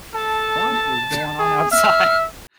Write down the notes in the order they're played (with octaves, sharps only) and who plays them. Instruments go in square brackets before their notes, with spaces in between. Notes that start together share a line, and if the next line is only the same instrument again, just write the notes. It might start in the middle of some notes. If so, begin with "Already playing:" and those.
[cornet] A4 [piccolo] A5
[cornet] G#4
[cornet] E5 [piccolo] F6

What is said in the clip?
The fuck is going on outside?